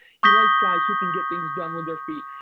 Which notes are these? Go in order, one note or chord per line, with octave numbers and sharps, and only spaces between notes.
C#6 D#6 G6 A#6 B6 G7